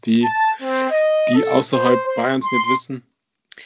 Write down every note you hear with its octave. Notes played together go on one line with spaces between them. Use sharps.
A5
C4
D#5
A4
C5
C5
C6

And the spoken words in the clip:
die, die außerhalb Bayerns nicht wissen.